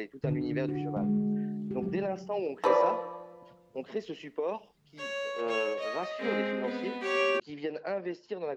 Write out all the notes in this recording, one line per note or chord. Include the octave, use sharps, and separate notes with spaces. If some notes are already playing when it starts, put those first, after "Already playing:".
D3
D3
F#4
G#3
G4
F#3
F3 B4 D5
C#5
C#5
D#5
G#3 C4
B3
G4 C#5